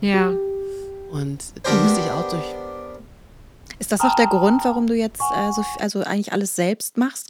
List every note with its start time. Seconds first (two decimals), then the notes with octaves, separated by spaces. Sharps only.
0.14 G4
1.65 B3 D4 G4 A#4 C5
3.99 G5 A5 A#5 C6 D#6 F6
5.20 F#5 G#5 C#6